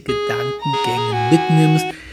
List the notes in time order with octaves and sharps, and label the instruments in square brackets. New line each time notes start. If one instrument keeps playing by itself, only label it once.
[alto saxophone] G#4
[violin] A#5
[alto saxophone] G#4
F#4
G#4
[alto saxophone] F#4 [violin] G#5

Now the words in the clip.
Gedankengänge mitnimmst,